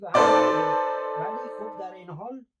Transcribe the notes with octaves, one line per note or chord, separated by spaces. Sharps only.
D#4 A4 B4 C5 D5 D6